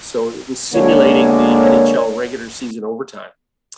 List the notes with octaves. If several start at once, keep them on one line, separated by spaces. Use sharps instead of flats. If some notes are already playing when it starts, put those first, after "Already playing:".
D3 G#3 A#3 C#5